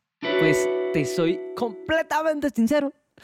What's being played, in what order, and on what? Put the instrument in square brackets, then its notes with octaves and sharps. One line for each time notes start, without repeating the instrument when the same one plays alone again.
[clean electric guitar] D4 E4 F#4 B4 C#5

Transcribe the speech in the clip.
pues te soy completamente sincero.